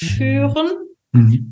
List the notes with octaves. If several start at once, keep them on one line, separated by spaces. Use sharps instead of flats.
E3
G2
A2